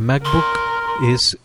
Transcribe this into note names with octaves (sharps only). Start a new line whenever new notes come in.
A#4 C6